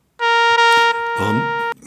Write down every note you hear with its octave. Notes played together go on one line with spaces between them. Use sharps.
A#4
A#4
A#4